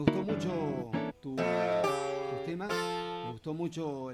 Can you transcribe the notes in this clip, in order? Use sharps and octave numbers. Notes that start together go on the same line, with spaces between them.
D3 A#3 D#4 E4 F#4 A#4
G2 D3 E3 G3 C#4 D4
G2 D3 F#3 E4
E3 A#3 C#4 D4 E4 A4
F2 A3
C#3 G4
F3 F4 A4